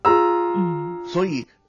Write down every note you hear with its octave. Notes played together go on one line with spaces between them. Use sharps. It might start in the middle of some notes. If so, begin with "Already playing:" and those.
F4 G#4 A#5 E6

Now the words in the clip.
嗯所以